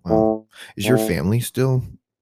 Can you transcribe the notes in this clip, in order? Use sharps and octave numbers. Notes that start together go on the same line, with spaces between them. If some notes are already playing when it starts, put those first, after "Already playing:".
A2
A2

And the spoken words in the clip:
Wow. Is your family still